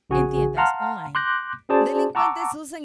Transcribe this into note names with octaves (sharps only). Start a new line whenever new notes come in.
A#1 C#3 F#4 G#4 G#5
F5 F#5 A5 A#5 C6 F6
C6 D6 F#6 G6 A#6
C#4 F#4 G#4 C5 D5 A5
F#5 A5 A#5 C#6 D6 E6